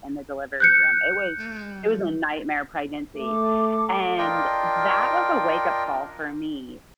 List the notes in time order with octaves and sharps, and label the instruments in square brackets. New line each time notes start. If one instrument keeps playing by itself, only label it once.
[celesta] F#6 G6 C#7
[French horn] A3 [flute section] A4 D6
[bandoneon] D4 F4 A#4 D#5 F5 G5